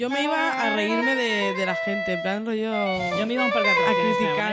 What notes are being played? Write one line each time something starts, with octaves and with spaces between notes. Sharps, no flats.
C#4
D4
C#4
C4
C#4
D#4
E4
A#4
A#4
A#4
B4
C5
E5
F5
F#5
F5
D5
C#5
D5
C5
B4